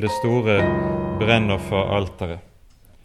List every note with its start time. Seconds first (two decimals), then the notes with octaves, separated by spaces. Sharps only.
0.07 C5 A#5
0.58 C#2 F#2 D#3 D#5 A#6